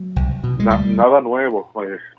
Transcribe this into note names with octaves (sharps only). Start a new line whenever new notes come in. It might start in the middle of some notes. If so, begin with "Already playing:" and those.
Already playing: F#3
C2
B2
G#3
D2 G3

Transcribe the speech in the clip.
Na- nada nuevo, pues,